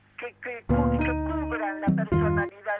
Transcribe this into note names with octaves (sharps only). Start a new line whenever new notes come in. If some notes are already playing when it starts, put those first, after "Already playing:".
D2 A#2 B3 F5
D#4 D#7
D#3 F#3 C4
E2 G2 D#3 F4